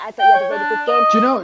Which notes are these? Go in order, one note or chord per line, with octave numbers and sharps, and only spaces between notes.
G5
C#5
D4
D#5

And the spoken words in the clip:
I thought he had a really good game. Do you know?